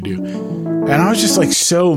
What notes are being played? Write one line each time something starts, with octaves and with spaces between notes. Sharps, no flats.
F#3
D4
A3
E3
E4
A3
G3
E4
C#4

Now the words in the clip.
do? And I was just like so